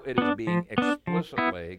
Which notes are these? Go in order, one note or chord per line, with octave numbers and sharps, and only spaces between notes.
B3 D4
F3
B3 D4
F3
B3 E4